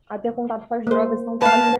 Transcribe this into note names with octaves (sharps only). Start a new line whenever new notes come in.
A#3 C5
B4 F5 A5